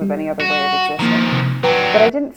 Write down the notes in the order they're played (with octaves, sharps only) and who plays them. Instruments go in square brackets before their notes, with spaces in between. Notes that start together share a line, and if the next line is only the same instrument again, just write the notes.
[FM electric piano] G3
[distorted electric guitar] F#4
[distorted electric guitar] D#3 F3 [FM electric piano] A#3 A#5
[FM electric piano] C3
[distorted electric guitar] F#3 D4 [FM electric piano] B4 G5 A#5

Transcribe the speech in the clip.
of any other way of existing. But I didn't